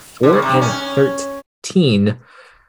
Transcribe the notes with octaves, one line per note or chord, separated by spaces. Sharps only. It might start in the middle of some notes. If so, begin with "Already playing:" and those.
D3
C#3
C3
G2
C#4